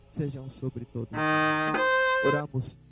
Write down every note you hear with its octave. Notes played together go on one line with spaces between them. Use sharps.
D#3
C5